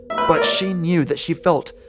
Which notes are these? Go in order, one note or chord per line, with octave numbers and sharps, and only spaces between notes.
E5
B4
E5
A#4
D5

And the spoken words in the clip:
but she knew that she felt